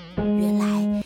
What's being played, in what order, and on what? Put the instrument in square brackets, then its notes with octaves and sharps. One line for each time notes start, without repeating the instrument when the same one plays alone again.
[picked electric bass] G#3